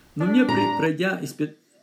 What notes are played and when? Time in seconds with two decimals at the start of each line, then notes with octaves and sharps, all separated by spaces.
0.20 D4
0.49 A#5